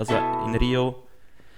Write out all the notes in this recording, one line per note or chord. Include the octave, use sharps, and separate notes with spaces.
B2 E4 F#4 A4 E5 A5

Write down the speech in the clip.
Also in Rio